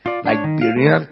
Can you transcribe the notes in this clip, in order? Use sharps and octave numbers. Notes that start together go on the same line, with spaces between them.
F4 D5
D4 C#5
D#3
F5
A3 B4